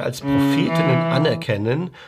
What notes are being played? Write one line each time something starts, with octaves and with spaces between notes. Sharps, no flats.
C#3
E3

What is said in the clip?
als Prophetinnen anerkennen,